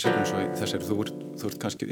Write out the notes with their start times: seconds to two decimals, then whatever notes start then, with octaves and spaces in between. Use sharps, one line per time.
0.04 D3 F3 F#3 B3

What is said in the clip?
sér eins og þessari þú þú ert kannski